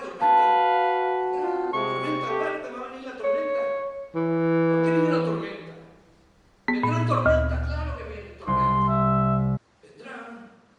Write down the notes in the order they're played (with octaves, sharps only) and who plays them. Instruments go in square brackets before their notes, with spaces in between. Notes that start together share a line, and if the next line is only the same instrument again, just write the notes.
[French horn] F#4 [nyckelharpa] B4 [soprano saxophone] F5 [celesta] A5
[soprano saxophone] F4
[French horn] C3 [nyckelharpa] G#3 [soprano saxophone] C#6
[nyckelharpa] G4 [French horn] A4
[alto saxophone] C#5
E3
[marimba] B3
A#2
D2
[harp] C2 [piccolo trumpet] C6
[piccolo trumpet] E5